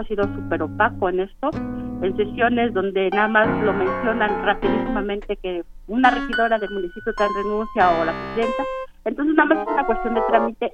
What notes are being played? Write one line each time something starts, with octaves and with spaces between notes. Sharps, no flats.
G2 C#4
A#1 G#2 B2 B3
G5
B1 F#2 D#3
C5 C#6
A4 G#5
A#2 G3 C4
C4
C#4
F#6
C6
C2
C5
G#3 G#4 G5 G#5
F4 A4 A#4 E5 A#5 C6
F#4 F5
G4 A4 B4 E5
F4 G#4 A#4 C#5 D5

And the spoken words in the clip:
ha sido súper opaco en esto, en sesiones donde nada más lo mencionan rapidísimamente que una regidora del municipio que renuncia o la presidenta, entonces nada más es una cuestión de trámite